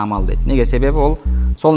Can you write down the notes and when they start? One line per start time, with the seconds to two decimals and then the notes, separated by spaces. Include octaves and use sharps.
0.17 E1
1.25 B1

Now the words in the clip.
амалы дейді. Неге себебі ол? Сол